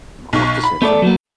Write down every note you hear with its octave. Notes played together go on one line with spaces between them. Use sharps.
B1 C#6
B5
A3 B3 A4 D5
F#3 A#3 B3